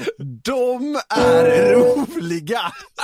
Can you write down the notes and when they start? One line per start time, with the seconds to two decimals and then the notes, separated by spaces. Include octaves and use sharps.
1.16 E2 A#2 B3 C#4 D4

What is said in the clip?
de är roliga.